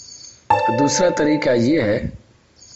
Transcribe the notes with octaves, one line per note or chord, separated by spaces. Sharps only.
B4 C5 D5 A5